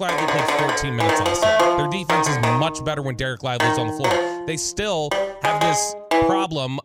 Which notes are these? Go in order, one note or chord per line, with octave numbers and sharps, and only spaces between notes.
D3
D#3
D3
D#3
D3
D#3
D3
E3
D#3
F3
A3
F3
D#3
D3
D#3
D#3
F#3
F3
G3
G#3
G#3
E3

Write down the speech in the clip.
Lively played 14 minutes last night. Their defense is much better when Dereck Lively's on the floor. They still have this problem